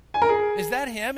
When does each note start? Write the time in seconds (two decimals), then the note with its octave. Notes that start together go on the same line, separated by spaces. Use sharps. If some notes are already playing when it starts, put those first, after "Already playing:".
0.14 G#5
0.22 A#4
0.29 G#4